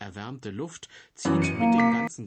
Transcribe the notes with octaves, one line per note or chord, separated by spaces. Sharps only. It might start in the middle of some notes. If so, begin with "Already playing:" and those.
F#2 E3
C#7 D#7
A#3
D6 B6